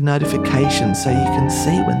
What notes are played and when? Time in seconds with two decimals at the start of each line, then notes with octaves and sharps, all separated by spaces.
0.23 F#2 D#3 G#3 D5
0.44 D5
0.64 G5
0.85 G5
1.05 F2 D3 G3 F#5
1.16 F#5
1.26 A#5
1.36 A5
1.46 G5
1.57 G5
1.67 A5
1.78 F#5